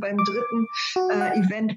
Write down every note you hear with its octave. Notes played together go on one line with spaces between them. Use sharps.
D6
F#4
F#5